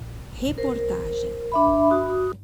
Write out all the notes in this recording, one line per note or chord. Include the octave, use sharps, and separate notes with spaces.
A#4 C5
D4 E5 B5
F#4 D#6